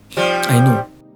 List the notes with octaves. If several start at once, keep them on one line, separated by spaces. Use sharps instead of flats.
F3 G3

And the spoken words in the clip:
I know